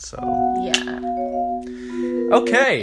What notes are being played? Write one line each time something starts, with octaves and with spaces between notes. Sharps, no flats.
B3 F#5
F#4 F5
F#5
F5
C#5
D#5
F5
B3 F4
B4
A#4
A#4
C#5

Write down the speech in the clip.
So Yeah. okay.